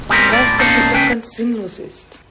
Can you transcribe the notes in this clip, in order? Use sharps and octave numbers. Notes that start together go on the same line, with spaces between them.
G3 G#3 B3 C4 A#4
A2 D5
B2 A#3 C#4 D#4 A4 F5
C#2 C#4 B4 G5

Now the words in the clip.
Du weißt doch, dass das ganz sinnlos ist.